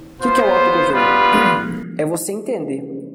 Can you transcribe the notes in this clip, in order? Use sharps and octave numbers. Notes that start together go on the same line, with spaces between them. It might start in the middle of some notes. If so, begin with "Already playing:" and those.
B3 F4 C5
G3 B3 F4 B4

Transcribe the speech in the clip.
O que é o autogoverno? É você entender